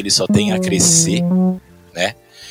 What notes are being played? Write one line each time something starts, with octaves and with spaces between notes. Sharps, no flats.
G#3
F#3
F3
E3
F3
F#3